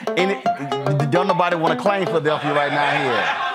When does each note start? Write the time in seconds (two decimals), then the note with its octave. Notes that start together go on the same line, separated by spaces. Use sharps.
0.07 A3
0.19 C4
0.46 F5
0.72 G#4
0.86 G3
1.00 A#3
1.15 G#4
1.29 A5
1.51 D#4
1.67 B3
1.86 E3
2.07 A3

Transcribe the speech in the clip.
Any, don't nobody want to claim Philadelphia right now here?